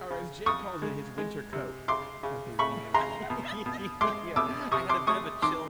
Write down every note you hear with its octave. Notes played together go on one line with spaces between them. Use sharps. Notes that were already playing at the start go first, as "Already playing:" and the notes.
Already playing: C#3
C#3
F2 C#6 D#6
G#3
G#3
C3
C#3 C6 D6
C#3
C#3 B5 C#6
C#3 A#5 C6
B2
B2
G#3 C6 D6
B2 D6 E6
C3 C#6 D#6
C6 D6
A3 C#6 D#6
D#3 C6 D6